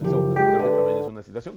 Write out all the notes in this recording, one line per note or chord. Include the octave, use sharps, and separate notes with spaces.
F#1 F3 G4
G#3 G4
D3 B4